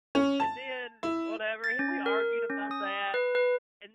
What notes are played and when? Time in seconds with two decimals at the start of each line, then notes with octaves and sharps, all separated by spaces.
0.15 C#4
0.40 A5
1.03 E4
1.64 A6
1.79 C#4
2.06 A#4
2.50 C#4
2.71 D#6
3.14 B4
3.35 B4